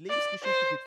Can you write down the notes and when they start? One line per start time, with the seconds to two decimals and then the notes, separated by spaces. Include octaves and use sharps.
0.10 D5
0.44 C5